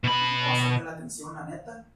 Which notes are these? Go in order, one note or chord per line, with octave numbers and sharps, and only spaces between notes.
B2 B5